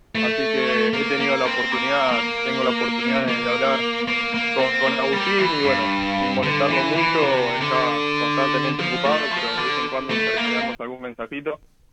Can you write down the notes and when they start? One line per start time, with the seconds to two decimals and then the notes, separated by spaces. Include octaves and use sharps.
0.15 A3
0.93 A#3
1.20 A#3
1.46 C4
1.72 A#3
2.11 A#3
3.29 A#3
4.08 A#3
4.34 A#3
4.60 C4
4.86 A#3
5.13 G3
5.39 E3
5.65 G2
6.43 D3
6.70 E3
6.96 E3
7.22 C3
7.61 D3
8.79 F3
9.05 A3
9.31 F3
9.58 D3
10.10 A3
10.36 A#3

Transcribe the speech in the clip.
así que he tenido la oportunidad, tengo la oportunidad de hablar con, con Agustín y bueno, sin molestarlo mucho, está constantemente ocupado, pero de vez en cuando intercambiamos algún mensajito.